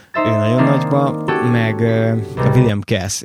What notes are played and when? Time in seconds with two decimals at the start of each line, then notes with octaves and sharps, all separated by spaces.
0.14 D#4 C5 E5 A6
0.58 D#3 A#3 C4 D4 D#4
1.28 C#4 F#4 G4 A4
1.88 B6
2.37 C#2 C3 G3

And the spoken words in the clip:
ő nagyon nagyba, meg a William Cass.